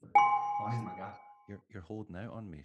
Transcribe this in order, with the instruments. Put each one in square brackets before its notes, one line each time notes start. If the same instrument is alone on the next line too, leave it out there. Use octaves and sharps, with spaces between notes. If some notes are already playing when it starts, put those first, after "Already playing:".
[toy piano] G#5 C6